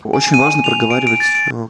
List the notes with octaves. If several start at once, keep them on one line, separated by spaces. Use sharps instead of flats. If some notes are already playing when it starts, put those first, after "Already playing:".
G#5
D#7
F7
D7
D7
A6
D7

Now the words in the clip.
очень важно проговаривать э,